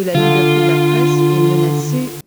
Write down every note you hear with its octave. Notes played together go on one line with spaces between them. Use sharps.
D3 F4